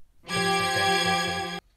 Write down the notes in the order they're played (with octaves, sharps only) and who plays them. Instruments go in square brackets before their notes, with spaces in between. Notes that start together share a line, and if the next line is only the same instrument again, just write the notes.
[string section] F3 G4 G#6